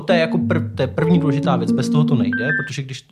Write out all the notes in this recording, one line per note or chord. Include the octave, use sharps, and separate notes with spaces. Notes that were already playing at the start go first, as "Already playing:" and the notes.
A#3
G#2
F#2
A4
C#4
F3
A#3
B3
G6
A6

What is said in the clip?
To je jako prv, to je první důležitá věc, bez toho to nejde, protože když,